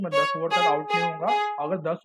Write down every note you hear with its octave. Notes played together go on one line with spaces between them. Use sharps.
C#5
G#4
G#4
G#4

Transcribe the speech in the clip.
मैं 10 ओवर तक आउट नहीं होऊँगा, अगर 10